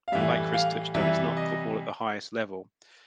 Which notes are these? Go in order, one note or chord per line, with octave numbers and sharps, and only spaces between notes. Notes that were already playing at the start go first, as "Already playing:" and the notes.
F5
A2 E3 G3 E5
F5
C3 E3 G3 E5
D#5